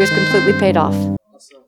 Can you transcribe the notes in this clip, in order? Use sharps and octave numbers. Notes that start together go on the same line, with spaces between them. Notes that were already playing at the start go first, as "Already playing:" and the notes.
Already playing: G2 D#3 G#3 C5
D#3
C4
G2
G2
G2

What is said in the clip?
was completely paid off?